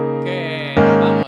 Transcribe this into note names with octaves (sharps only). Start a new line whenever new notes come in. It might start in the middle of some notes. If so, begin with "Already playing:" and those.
Already playing: C#3 A#3 D#4 A#4
G#2 D#3 A#3 C#4